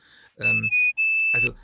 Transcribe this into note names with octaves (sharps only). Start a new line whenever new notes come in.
E7
E7
D#7
E7